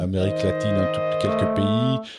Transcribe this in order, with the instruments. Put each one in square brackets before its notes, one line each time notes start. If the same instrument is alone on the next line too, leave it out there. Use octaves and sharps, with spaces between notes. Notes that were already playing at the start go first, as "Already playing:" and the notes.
[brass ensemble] D#3 C5 D#5
[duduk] A3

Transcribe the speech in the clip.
Amérique latine, un tout, quelques pays,